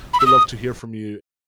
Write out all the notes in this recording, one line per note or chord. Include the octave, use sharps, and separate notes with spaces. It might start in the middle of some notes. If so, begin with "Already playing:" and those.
B5
E6
D#6